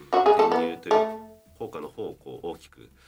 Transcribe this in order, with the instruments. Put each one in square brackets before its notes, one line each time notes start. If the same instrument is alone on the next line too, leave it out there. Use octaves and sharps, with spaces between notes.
[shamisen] F#3 F#4
G#3 G#4
A3 A4
B3
A3